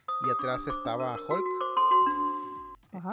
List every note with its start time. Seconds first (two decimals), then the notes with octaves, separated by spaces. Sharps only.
0.08 C5 D#6
0.24 G4 D#6
0.39 D4 D6
0.54 D4
0.69 C5 D6
0.85 D4
1.00 A#4
1.15 A#4
1.31 F#4
1.46 F#4
1.61 C5 D6
1.77 A4 C6
1.91 F#4 C6
2.06 D4